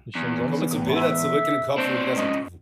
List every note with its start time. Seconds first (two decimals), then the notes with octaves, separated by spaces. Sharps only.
0.16 E2
0.95 E5
1.77 C4 D4 C5
2.17 G#2 C#3 D#5